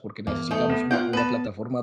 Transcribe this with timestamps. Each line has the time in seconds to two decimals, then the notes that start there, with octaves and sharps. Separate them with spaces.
0.27 E2 A#3
0.51 A3 D#4
0.70 B3
0.91 F4 F#5 G5
1.13 B3 B4 A5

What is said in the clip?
porque necesitamos una plataforma